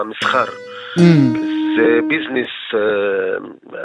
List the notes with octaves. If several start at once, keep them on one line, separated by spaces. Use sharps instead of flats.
B4
D#4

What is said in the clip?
המסחר. Mm-hmm. זה ביזנס, אה,